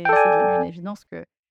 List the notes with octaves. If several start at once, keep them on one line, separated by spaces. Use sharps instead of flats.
A4 D5 G5 G#5